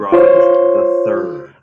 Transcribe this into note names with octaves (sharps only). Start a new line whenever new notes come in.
F4 C5 C#5